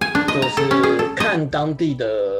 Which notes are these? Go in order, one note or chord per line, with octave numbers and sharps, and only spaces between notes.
G#5
D4
D#5
A#5
A4
C#4
G#4
A4
D#5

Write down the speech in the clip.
就是看当地的